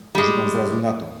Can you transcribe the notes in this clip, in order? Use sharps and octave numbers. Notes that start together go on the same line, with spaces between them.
G3 G#3